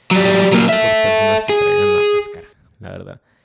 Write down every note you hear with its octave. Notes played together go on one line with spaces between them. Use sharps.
F#3 G3
F#3 A#3
A4 E5
G#4